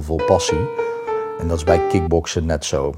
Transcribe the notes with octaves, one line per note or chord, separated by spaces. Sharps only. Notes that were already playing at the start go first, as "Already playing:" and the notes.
B4
A#4
A#4
A4
G4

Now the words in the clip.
veel passie. En dat is bij kickboksen net zo.